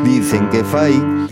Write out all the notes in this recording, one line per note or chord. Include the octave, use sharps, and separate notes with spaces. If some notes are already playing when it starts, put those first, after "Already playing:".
Already playing: D3
G2
D3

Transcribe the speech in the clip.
dicen que fai,